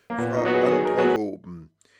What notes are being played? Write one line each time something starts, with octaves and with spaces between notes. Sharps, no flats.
A#3
A#2 B3
D#4
F#3 B3 F#4
G#4
D#3 G#4
A#4
F#3 B3 F#4 G#4